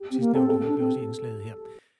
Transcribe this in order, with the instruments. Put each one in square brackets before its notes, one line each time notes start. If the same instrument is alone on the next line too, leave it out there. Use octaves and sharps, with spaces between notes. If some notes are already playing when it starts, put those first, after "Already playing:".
Already playing: [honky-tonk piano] G4
[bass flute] C4
A#3
[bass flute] C4 [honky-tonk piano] A4
[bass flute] C4 [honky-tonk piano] A4
[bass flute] A#3
C4
D4
C4